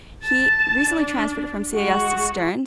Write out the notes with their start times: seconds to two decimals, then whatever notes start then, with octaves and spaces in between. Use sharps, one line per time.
0.23 A5
0.90 D4
1.72 G#3 F#4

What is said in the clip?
he recently transferred from CAS to Stern.